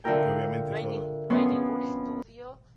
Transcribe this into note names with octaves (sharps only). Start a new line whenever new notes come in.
D3 E4 F4 A#4 G5
F2 B3 C#4 C#5 C6